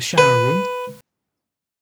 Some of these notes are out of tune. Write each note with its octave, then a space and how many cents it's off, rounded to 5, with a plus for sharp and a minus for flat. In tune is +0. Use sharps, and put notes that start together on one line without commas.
B4 +10